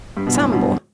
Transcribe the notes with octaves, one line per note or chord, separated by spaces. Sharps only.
G2
B2
F#2 A2
G2 B2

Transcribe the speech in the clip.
sambo